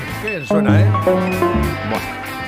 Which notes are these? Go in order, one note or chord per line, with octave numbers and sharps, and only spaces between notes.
E7
G#3
G#2
C#6
F#3
D#7
F4
D2